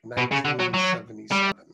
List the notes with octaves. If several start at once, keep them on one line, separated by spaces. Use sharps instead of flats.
B2
C#3
D3
F#3
F#3
G3